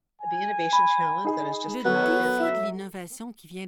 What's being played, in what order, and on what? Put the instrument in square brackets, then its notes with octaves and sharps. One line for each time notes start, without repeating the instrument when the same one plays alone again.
[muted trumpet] G#5
[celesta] B5
[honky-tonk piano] D#4 G#4
[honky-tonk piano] F#3 A4 [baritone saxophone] B3 [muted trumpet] C#5
[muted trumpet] E5